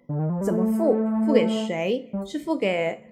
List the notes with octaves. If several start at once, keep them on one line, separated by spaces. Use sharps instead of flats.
D3
D#3
F3
G3
A3
G3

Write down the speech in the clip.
怎么付，付给谁，是付给。